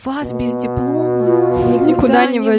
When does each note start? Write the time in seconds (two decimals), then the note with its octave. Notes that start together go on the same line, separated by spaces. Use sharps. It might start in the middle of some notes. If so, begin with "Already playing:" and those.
0.23 B2
1.24 F4